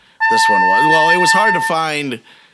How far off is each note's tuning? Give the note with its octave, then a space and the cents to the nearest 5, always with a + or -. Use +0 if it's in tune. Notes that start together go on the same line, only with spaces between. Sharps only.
A5 +30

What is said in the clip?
This one was well, it was hard to find